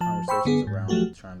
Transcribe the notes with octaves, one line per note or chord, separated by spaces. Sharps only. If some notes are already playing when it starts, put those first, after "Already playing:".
F3 A5
C5 G5 B5 C#6 E6
D3 B3 G#4
G#2
F3 F#3 A3 F#4 G4